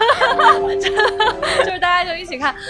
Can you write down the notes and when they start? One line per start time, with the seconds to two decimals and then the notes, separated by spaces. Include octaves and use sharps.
0.14 F3 G4
0.31 G2 F5 B5
1.23 F#3 E4
1.44 F#3 G4 A#4 F#5